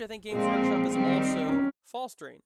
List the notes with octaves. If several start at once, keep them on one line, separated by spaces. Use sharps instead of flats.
A#2 F3 G#3 C4
D#3 G3 C4
C#4